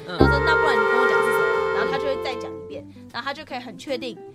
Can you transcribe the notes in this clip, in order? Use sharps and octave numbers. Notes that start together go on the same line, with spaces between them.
C#2 G4 A4 A#4 C5